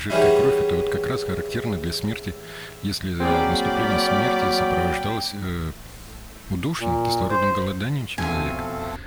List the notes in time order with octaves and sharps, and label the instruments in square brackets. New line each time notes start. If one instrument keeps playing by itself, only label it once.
[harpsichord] E2 E3 G3 C#4 D#4 E4
[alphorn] F#3 [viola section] A#3 D5 B5 [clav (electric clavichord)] C4 G#4 [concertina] G5
[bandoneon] A#2
C5
[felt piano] F2 B2 [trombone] A3 [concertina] C4 A4 F5 [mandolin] G#5